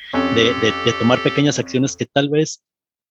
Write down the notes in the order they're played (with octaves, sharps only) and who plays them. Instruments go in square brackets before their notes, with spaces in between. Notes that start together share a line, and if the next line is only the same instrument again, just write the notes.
[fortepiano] F2 C#4 [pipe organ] G4 A4